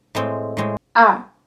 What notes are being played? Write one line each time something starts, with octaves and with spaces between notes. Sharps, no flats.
A2 G#3 C4
A2 G#3 C4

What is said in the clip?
二、